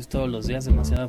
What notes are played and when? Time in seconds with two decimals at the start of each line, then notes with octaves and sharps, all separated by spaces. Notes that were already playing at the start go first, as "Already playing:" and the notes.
0.13 F3
0.44 C#3 G#3
0.69 D2 A3